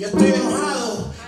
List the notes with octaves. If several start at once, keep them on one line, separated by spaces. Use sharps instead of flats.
F#3 G3 D#4